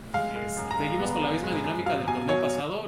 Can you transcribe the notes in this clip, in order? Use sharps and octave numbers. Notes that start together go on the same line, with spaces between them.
G#3 F5
G#3
F#2
A#5
G#3
B3
F#2
G#3
F#2
F#3 F5
B2 G#5
F#3 C#5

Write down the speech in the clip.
es- seguimos con la misma dinámica del torneo pasado.